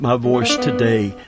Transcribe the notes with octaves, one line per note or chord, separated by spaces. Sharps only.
G#3
B3
A#3
D4
B3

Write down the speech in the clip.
my voice today